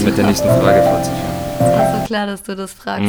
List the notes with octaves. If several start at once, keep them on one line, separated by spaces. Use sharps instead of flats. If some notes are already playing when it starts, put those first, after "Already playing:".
Already playing: C2 C3 E3
D5
C2 C3 F3 C5 E5
D5 F5
E5 G5
C3 F3 C4 D5 F5
E5 G5